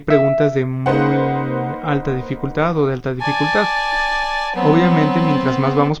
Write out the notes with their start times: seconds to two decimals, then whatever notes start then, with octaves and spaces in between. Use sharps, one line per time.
0.10 E5
0.86 A#3 D#4 B4 C5 F#5
3.21 D5 G#5 A5
4.56 F#3 B3 C4